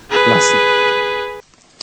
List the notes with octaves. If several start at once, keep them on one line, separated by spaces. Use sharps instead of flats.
G#4 B4